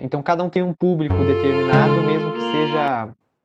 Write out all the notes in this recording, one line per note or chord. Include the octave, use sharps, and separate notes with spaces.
F#2 F4 A4
C#3 G#3
A#3 F4